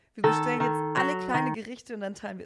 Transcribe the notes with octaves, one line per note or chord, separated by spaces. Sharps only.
D#3 A4
D#3
F#3
D#3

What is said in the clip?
wir bestellen jetzt alle kleine Gerichte und dann teilen wir.